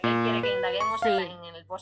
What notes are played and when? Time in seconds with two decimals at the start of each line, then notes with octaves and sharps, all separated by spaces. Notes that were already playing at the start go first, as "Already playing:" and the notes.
0.04 A#2
0.43 B4
0.80 C#6
1.02 F5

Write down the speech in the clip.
él quiere que indaguemos en, el